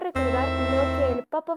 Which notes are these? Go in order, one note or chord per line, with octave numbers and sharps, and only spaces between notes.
E2 A2 D#3 C4 E5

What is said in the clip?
recordar lo que el Papa